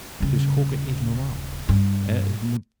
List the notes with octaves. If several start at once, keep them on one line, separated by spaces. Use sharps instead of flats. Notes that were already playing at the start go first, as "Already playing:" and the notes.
D#1 C#3
G2